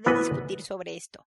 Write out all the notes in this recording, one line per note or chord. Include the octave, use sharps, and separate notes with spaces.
E3 B3 F#4 B4